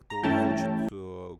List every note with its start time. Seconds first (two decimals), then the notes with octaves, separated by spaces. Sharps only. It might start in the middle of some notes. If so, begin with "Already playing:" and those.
0.10 A#5
0.23 G2 E3 A3 C#4 E4 G5 A5